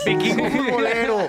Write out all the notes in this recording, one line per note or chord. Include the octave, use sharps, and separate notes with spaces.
D#3 F#4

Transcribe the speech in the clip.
Vikingo futbolero.